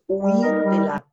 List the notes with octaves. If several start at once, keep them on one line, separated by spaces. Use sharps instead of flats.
G3
D#4 A#4
G3